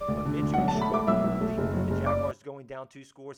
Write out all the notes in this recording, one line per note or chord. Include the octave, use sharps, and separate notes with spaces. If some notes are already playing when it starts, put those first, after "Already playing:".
Already playing: D5 D6
D2
D3
D2
B1 F#5
A5
A3
B5
A3 D6
B1 E5 E6
B1
A3
F#1
F#3
F#1
D5 D6